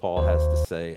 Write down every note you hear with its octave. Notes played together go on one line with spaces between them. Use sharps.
D#2 C5